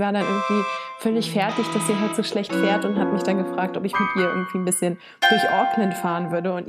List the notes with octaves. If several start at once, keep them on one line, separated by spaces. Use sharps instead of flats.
C5 E5 D6
E3
E4 D#5
F#3 C#4 E4 B4 C#5
F3 B3 C#4
B5 D6 D#6 G6 C7 C#7
C#6 F#6 C7
F4 G5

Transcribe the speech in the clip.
war dann irgendwie völlig fertig, dass sie halt so schlecht fährt und hat mich dann gefragt, ob ich mit ihr irgendwie ein bisschen durch Auckland fahren würde und